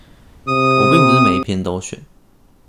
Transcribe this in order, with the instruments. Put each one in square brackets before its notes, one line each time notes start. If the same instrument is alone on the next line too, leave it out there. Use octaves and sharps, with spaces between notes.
[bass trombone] C3 [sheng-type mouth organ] D#6